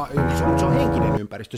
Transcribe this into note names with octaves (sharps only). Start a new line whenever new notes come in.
E2
C#3 E3
E2
C#3 E3